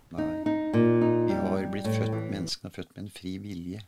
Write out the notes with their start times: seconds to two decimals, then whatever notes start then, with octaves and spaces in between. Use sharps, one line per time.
0.18 D#4
0.46 D#4
0.73 A#2
1.01 D#4
1.29 G3
1.57 G3
1.85 A2
2.12 E3